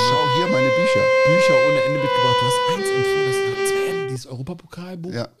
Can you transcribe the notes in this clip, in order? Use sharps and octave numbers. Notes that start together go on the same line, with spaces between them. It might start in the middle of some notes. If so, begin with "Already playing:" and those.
Already playing: B4
C5
B4
G4
G4